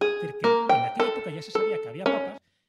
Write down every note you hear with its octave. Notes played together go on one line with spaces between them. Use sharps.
G#4
A#3
G5
A4
A4
C#4